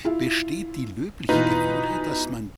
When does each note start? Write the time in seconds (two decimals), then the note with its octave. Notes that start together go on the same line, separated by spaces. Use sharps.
0.05 E4 F4
1.29 B2 E3 D#4 F4 B4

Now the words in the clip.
besteht die löbliche Gewohnheit, dass man